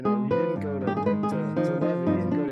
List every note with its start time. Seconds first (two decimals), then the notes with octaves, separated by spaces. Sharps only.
0.05 G#3 G#4
0.31 F3 B4
0.56 G2
0.81 D#3
0.87 G4
0.97 G#4
1.06 G#3 B4
1.23 G#4
1.31 D#3
1.56 F3 D#4
1.81 F3 D#4
2.06 G2 D#4
2.31 D4